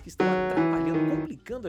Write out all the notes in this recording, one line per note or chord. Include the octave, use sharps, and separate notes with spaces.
F#3
E3
D#3